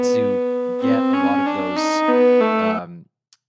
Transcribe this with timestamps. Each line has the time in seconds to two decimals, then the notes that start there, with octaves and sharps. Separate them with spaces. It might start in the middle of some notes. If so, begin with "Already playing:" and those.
Already playing: B3
0.82 C4
1.13 C#4
1.46 D4
1.76 D#4
2.08 B3
2.41 A3